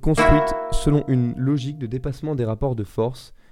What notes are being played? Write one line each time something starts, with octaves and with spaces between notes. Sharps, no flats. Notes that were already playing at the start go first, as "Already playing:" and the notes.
A#3 E4 F#4 E5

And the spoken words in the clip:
construite selon une logique de dépassement des rapports de force,